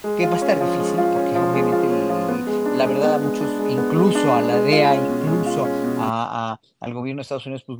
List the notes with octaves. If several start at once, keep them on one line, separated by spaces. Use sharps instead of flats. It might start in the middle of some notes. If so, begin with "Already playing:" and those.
G#3
F4
C#4
F3
G#3
F4
C#4
F3
G#3
F4
C#4
F3
B3
G#3
D4
G#3
B3
G#3
D4
G#3
B3
G#3
D4
G#3
G#3
F4
C#4
B2
G#3
F4
C#4
B2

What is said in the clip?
Que va a estar difícil porque obviamente la verdad a muchos, incluso a la DEA, incluso al gobierno de Estados Unidos, pues